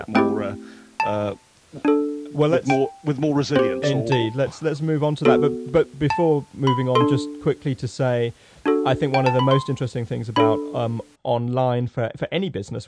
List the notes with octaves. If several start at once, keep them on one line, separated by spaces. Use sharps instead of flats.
A3 C4 E4 G4 G5
A5
D4 A4
G5
C4 G4 C5
D5
A5
B3 F#4 A4
A5
B5
A4 C6
D4
D4 F#4 A4
G5
A5
B5
C6
D4 A4 B5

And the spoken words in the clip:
bit more. Uh, uh, Well, with more with more resilience. or- Indeed. Let's let's move on to that. But but before moving on, just quickly to say, I think one of the most interesting things about um, online for for any business,